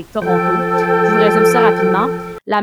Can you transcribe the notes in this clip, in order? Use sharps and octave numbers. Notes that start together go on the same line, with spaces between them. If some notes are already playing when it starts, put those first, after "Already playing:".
F3 A4 G5